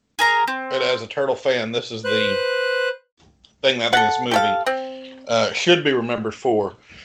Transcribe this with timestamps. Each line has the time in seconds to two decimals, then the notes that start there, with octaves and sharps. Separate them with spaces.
0.19 G#4 A#4 A#5
0.48 C4
2.05 B4 C5 F#6
3.93 A4 F#5
4.31 G4 A4 F5
4.66 C4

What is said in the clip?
and as a turtle fan, this is the thing that I think this movie uh, should be remembered for.